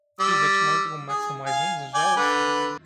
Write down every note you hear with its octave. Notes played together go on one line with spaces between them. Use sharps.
G3 E6
G#4
F5 G#5
D5 G5 G#5
D3 B4